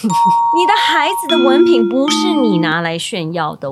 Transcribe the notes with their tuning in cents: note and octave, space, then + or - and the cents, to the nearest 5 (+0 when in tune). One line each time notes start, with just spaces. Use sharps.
A#5 +0 C#6 +15
A#3 +25 F4 -15
A3 +0 D#4 +0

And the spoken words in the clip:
你的孩子的文凭不是你拿来炫耀的。